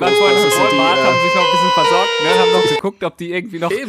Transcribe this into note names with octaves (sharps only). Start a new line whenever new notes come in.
G#4
C5
C5
B4
A#4
A4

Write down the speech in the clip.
waren vorher noch sind die, Walmart, äh, haben sich noch ein bisschen versorgt, ne, und haben noch geguckt, ob die irgendwie noch.